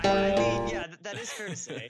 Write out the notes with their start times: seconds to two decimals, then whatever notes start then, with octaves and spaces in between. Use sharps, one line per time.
0.04 G3
0.37 A#2